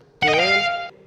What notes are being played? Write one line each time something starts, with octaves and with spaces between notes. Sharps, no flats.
F#5
D#5
G5
F5